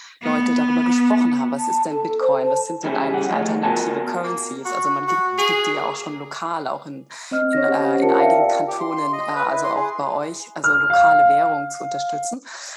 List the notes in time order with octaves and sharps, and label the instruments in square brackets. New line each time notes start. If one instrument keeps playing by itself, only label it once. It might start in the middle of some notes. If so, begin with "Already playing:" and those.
[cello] B3
[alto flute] A5
A4
C5
A5
[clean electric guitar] E2 G3 C#4 E4 G4 G#4
G#4 F#5
F3 G#3 A3 B3
B3 F4 F#4 A#4 G#5 A5
[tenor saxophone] A#3
F#4
F#4
G#4
A#3
[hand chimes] C4 D#5 F6
C#5 A#6
C#4 G4 C5 F#5
F4 A#4 A5 C#7
D5 E5 F5 G5 A5
[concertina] G4
C6
C6
D#5
B4
E4
C6
G#4
[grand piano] F6
F5